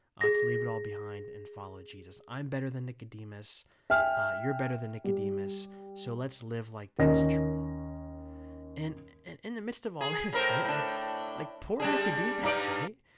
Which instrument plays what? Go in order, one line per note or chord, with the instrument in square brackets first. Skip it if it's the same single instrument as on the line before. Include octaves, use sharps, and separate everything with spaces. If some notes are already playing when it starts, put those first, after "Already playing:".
[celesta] G#4 A#6
[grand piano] E5 G5 G#5 F6
G3
D#2 C#4 A#4 D#5 A#6
[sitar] G#4
A2 A#4 C5
A2 D4
G3 D4 G#4
G2 D#4 D5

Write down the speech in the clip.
uh, to leave it all behind and follow Jesus. I'm better than Nicodemus. Uh, you're better than Nicodemus. So let's live like that's true. And, and in the midst of all this, right? Like, like poor Nicodemus, right?